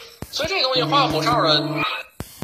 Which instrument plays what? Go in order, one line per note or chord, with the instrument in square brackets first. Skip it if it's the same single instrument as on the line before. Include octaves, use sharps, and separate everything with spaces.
[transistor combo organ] D3 D#4 E4